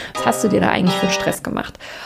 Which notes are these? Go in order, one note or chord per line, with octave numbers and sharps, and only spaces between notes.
C3 D#5 G#5 A#5 B5
G3 B4 E5 G5 G#5 A#5 A#6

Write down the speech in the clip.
was hast du dir da eigentlich für einen Stress gemacht?